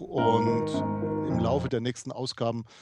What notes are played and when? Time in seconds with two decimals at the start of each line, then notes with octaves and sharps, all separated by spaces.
0.18 G#2 A#4
0.47 D#3
0.74 G#2
1.02 D#3
1.30 F2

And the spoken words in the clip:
Und im Laufe der nächsten Ausgaben